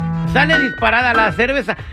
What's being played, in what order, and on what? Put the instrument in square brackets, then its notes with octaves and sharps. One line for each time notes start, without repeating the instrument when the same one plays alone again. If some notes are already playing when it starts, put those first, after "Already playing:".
Already playing: [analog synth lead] E3
[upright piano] F#6 A#6
E6 G6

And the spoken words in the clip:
sale disparada la cerveza.